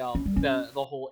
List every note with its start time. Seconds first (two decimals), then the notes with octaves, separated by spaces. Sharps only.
0.15 C#4
0.26 G3
0.36 C#4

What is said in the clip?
um the the whole